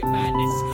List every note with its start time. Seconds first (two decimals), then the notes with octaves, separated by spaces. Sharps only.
0.03 C3 A5
0.19 C3
0.34 C3 B5
0.50 C4